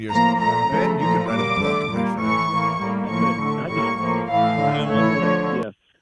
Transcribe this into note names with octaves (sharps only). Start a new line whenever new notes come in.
A2 F3 A#3 A#5
A#2 A3 A#5
C#3 F3 A3
A#2 F3 A3 A#5
A#2 G3 A#3 D6
D3 A3
A#2 G3 A#3
A2 E3 A3 C#6
A2 E3 A#3
A2 G3 A#3
A2 F3 A#3 C#6
D3 A3
A2 G3 A#3 C#6
A2 F3 A#3
A2 E3 A3 F5
D3 A3
A2 E3 A3 C#5
D3 F3 A3